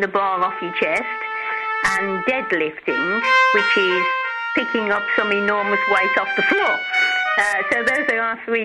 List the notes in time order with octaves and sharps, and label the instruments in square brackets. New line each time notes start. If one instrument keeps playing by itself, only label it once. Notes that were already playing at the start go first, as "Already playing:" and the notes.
[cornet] A4
A#4
C5
A#4
C5
A#4
A#4
C5
G5
F#5
F#5
D#5
D5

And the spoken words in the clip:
the bar off your chest, and deadlifting, which is picking up some enormous weight off the floor. Uh, so those are our three